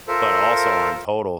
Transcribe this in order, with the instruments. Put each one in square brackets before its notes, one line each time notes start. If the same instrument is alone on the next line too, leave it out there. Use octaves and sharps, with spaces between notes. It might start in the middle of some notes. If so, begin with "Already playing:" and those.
[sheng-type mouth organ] F4 A4 A#4 C5 E5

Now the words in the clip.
but also on total.